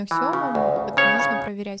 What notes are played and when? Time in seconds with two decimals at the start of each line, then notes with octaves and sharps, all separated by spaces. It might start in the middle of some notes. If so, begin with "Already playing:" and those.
0.11 E3
0.33 C#3
0.55 D2
0.76 C#3
0.97 C#3 C#5
1.20 C#3